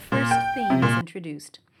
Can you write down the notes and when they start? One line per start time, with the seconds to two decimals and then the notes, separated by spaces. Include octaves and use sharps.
0.12 A#2
0.31 G5
0.70 C3
0.82 A#2